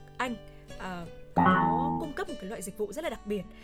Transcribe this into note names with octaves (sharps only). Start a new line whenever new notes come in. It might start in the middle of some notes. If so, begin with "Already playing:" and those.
F2
F#3
E2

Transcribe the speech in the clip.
Anh. à, có cung cấp một cái loại dịch vụ rất là đặc biệt